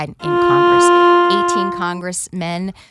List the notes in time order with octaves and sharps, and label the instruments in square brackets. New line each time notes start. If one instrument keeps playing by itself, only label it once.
[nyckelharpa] F4